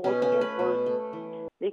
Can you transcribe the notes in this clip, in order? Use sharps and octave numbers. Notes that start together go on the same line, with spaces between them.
B2 C#4
C#4
A3
B4
B2
A3
E3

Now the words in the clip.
recouvre les